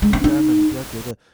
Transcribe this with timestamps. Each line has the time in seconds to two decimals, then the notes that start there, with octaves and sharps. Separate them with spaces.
0.02 G#3
0.13 C4
0.24 D#4